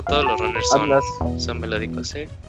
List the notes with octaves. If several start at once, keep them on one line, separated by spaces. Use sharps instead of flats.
C2 F2 F5
F#4 A5
B4 B5
E2 B2